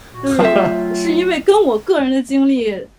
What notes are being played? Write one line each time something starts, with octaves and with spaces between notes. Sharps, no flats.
A#2 D3 F#4
F#3 A3 C4 F4 E5